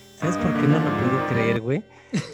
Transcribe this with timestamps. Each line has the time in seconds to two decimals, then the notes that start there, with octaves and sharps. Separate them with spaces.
0.22 G2 D#5
0.39 A#3
0.54 D3 D5
0.70 F3
0.87 G#2
1.02 C4
1.18 D#3
1.34 G3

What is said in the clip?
¿Sabes por qué no lo puedo creer, güey?